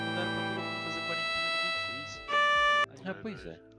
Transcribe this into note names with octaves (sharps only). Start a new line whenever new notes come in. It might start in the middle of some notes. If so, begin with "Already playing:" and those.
Already playing: A2 E3 G3 G5
E5
D5